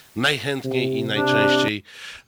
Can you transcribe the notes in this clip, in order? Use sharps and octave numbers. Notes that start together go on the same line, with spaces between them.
C3
C3 D4